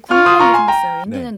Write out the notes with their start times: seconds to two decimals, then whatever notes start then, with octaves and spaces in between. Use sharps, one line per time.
0.11 F4 C#6 F6
0.25 C6 D#6
0.40 A#5 C#6
0.54 G#5 C6
0.68 G5 A#5